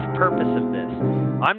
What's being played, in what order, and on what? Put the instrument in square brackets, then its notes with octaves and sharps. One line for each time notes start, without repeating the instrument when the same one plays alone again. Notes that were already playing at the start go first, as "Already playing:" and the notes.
Already playing: [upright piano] C2 C3 D#3 G#3
B2 G#3 C4 F4
C3 D#3 G3 D4 G4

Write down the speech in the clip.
the purpose of this. I'm